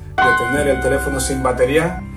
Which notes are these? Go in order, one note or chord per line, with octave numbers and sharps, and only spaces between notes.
F#5 C6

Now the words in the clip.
de tener el teléfono sin batería